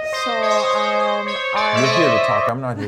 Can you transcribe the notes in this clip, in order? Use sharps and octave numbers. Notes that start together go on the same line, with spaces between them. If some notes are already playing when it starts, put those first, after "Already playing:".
Already playing: D#5
C5
C#5
C5
C#5
C5
C5
C#5
D5
E5
D#5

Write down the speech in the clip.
So um, I. You're here to talk. I'm not here.